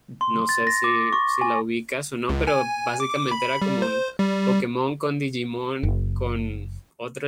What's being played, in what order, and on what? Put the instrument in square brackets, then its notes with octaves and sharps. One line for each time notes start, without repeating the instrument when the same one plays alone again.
[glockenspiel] C6
A6
A#6
D6
C#6
G#5
[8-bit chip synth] C#2
G#5
D6
B5
G3
C5
G3
[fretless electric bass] F#1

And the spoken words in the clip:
No sé si, si la ubicas o no, pero básicamente era como un Pokémon con Digimon, con otro